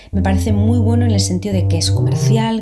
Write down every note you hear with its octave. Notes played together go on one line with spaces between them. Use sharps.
F2
G2
G2
G2
B2
C3
D#3
C3